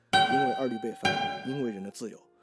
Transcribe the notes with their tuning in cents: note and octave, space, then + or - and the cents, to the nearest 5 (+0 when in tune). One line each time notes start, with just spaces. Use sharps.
G5 -25
G5 +25